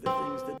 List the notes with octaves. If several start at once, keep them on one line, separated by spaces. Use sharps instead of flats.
C4